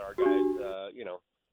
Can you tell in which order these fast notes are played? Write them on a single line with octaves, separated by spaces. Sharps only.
F#4 G4 D4